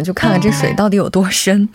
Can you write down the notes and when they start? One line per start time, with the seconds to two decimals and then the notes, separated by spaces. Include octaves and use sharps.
0.23 D3 E4
0.35 D4
0.47 D3 C#4
0.60 C4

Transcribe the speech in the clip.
就看看这水到底有多深。